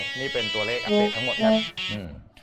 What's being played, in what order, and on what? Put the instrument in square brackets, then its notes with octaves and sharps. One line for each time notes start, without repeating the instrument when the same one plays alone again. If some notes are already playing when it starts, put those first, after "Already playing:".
Already playing: [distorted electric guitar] C#4
E4
[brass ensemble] G#3 [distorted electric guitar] D#4
[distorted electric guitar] C#4
[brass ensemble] A3 [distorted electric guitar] C4
[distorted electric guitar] E3
F#3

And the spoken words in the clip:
นี่เป็นตัวเลขอัปเดตทั้งหมดครับอืม